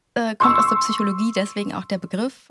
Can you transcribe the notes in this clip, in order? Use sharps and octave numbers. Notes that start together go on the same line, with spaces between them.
C6 C#6 E6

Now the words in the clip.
Äh, kommt aus der Psychologie, deswegen auch der Begriff.